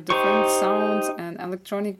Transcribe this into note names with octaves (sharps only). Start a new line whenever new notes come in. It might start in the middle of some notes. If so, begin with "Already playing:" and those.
D#4 G4 C5 C#6